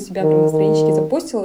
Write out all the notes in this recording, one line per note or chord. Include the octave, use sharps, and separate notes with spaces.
D#3
D#3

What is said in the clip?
себя прям на страничке запостил,